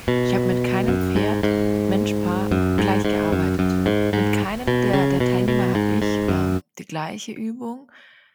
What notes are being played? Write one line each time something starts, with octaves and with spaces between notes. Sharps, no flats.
B2
F#2
G#2
G#2
F#2
G#2
G#2
F#2
F#2
G#2
G#2
B2
C#3
B2
B2
G#2
G#2
F#2